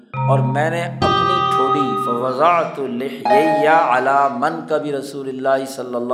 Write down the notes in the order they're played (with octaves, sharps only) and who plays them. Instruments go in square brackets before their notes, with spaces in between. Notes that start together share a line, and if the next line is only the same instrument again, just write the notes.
[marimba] C3 G#3 A#5
[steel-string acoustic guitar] G4 [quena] D#6
[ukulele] D#5 G#5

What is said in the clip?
اور میں نے اپنی ٹھوڑی فضاۃ الحیہ علا من کا بھی رسول اللہ صلی اللہ